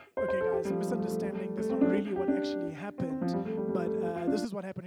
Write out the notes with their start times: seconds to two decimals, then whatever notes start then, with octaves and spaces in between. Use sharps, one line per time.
0.17 C5
0.28 C5
0.41 A4
0.52 G4
0.65 G3
0.70 F3
0.87 G3
0.99 A3
1.11 A3
1.22 G3
1.33 A3
1.58 A3
1.69 C4
1.81 D4
2.16 G4
2.28 D4
2.98 C4
3.10 C4
3.22 F3
3.33 G3
3.45 A3
3.57 G3
3.69 G3
3.86 A3
4.16 F4
4.27 D4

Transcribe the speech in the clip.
okay, guys, misunderstanding. That's not really what actually happened, but uh, this is what happened.